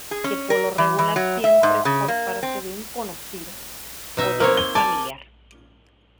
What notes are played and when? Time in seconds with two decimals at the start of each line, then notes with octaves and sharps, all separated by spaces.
0.11 G#4
0.24 C#4
0.50 A#4
0.78 E3
0.99 E3
1.16 F#3
1.44 E5
1.63 G#2
1.85 C#3
2.08 A#3
2.43 C4
4.17 B2 D#4 E5
4.40 A#3 C4 A#4 C#5
4.57 G7
4.75 D5 G#5 A5